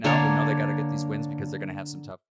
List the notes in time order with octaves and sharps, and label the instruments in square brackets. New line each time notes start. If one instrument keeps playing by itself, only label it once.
[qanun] D3 A#3 D4 C#5